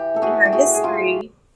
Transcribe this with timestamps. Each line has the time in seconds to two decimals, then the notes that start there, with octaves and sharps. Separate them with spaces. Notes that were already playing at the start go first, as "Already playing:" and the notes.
Already playing: E3 G4
0.14 A2 A4
0.22 F#4 G#4
0.37 A2
0.45 G4
0.52 F#4 G#4
0.61 A2
0.74 G#4
0.83 F#3 F4 G4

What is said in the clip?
in her history,